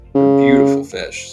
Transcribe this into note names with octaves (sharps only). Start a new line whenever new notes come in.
C#3